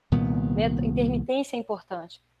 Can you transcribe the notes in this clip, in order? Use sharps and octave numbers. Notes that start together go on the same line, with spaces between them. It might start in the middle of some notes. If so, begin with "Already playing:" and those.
C2 A#2 D#3 B3